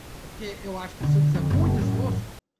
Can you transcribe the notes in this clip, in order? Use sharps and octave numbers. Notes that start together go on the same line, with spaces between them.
B2 D3
F2 D3
F#1 B2
A1 F#2